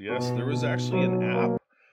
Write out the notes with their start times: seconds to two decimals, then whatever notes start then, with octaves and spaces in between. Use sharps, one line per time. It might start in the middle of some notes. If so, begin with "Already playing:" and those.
0.09 B2
0.51 B2
0.92 F#3
1.34 A#3